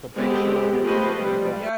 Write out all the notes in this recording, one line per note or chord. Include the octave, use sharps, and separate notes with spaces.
G#3 B3 C4 G4 A4
F3 A3 G4 B4 C5 D#5
G3